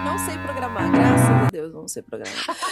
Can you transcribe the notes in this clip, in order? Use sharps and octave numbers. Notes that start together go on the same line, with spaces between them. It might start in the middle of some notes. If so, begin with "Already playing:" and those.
Already playing: F#2
F#2 A2
G2 B2
A2 C3
A2 C3